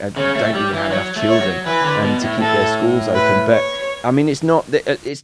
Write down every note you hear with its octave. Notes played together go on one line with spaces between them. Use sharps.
C#3 C#5
A3
G3
E3
F#3 C#5
A3
C#5
F#3
E3 B4
D3
B2
A2
A2 A4
B4
C#5